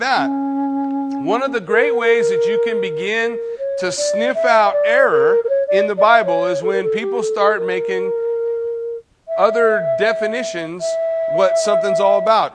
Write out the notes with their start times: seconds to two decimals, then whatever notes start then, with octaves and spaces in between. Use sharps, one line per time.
0.16 C#4
1.68 A#4
3.21 A#4
3.58 C#5
3.97 D5
4.35 E5
4.65 E5
4.72 D5
5.11 A#4
5.44 A#4
5.49 C#5
5.67 D5
5.98 D5
6.06 E5
6.25 C#5
6.63 A4
6.73 A#4
6.83 A4
7.00 G4
7.20 A4
7.39 A4
7.57 A#4
9.28 E5
10.81 E5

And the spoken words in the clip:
that, one of the great ways that you can begin to sniff out error in the Bible is when people start making other definitions what something's all about.